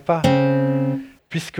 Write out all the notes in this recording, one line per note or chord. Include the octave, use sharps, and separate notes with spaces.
C#3 C4